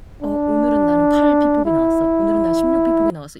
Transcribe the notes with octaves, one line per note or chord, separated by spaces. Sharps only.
D4
E4